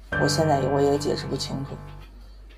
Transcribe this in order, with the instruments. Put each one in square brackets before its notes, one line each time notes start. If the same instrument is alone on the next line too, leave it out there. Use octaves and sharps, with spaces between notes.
[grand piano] G1 D5 G6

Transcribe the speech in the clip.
我现在我也解释不清楚。